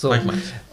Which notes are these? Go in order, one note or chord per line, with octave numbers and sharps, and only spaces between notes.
F#3 G3 F4